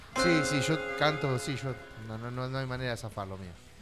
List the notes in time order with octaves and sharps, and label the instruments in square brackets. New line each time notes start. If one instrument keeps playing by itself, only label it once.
[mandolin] C4 [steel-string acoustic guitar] C#4 F4 C5 [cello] G#4 F5 [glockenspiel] F#6 C7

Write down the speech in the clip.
Sí, sí, yo canto, sí, yo no, no, no, no hay manera de zafarlo mío.